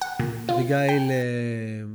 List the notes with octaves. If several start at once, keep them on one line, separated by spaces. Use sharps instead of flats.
F#5
A#2
F4
G5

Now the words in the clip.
אביגיל,